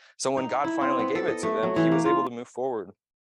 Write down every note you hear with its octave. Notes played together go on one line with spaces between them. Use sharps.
D#4
E4
C4
B3
A4
D#5
A3
F#3
E3
A#3
F4